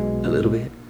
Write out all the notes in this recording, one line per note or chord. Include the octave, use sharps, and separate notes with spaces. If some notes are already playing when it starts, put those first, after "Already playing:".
Already playing: B1 B2 G#3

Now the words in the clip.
a little bit,